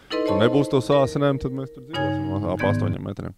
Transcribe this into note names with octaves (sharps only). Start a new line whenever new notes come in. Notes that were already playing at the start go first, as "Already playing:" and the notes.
D#4 E4 A4 B4 D#5 C6
C5 C#5 D#5 A5 C6 C#6
A#4
G2 C#3 D#4 C#5 G#5 G#6
G#2 D#3 B3 D5 G#6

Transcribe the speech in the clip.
un nebūs to sāsinēm, tad mēs tur dzīvosim ap astoņiem metriem.